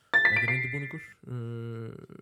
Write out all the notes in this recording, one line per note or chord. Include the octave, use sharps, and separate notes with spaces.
A6
B6
D7
C7